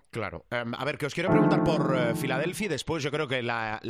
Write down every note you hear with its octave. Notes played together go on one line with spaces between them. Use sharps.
D3 D#3 F3 A3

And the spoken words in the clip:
Claro. Em, a ver, que os quiero preguntar por eh, Filadelfia después yo creo que la,